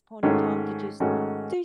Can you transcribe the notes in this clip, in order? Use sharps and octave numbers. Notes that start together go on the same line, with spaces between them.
G#2 D#3 A3 C#4 F#4
G#2 D#3 A3 C#4 F#4